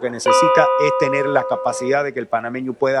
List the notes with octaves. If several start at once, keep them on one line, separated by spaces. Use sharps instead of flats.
C5 B5 D#6